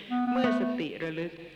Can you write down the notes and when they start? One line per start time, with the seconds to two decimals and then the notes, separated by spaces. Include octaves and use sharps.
0.09 B3
0.27 B3
0.43 A3 B3
0.60 A3